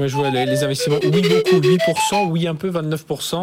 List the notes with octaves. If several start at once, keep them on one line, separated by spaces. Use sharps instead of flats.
A5
G#5
F#5
D5
B4
A4
F#4
G#4
G#4
A4
F#4
F#4
E5
A5
G#5